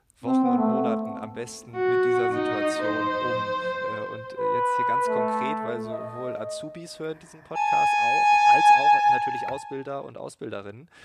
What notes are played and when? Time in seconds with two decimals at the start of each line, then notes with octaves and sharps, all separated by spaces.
0.25 C4
0.44 B3
0.58 A3
1.75 F#4
2.33 D#4
2.83 C5
4.38 B4
5.08 A3
5.92 D#5
7.55 G#5 A5